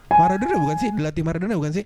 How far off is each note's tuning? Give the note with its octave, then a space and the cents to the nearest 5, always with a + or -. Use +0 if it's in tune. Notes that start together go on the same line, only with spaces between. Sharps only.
G#5 +5